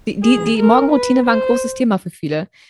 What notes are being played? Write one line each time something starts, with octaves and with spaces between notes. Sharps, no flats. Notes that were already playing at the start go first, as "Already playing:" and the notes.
G#4
A#4
B4
C5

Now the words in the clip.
Die, die, ja. die Morgenroutine war ein großes Thema für viele.